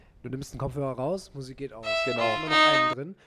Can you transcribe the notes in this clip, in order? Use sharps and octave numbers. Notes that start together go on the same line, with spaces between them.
E5
F4
D#4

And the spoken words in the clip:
Du nimmst einen Kopfhörer raus, Musik geht aus. Genau. Du hast immer noch einen drin.